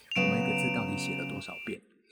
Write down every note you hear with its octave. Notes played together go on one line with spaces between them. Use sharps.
F7
C#3 F#3 B3 D7 E7